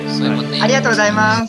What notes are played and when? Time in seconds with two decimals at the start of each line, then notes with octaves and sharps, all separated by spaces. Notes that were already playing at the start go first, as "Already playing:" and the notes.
Already playing: D3 A3 D4
0.12 D5
0.99 A2 F#3 B3 E5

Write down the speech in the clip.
はいそれもね、ありがとうございます。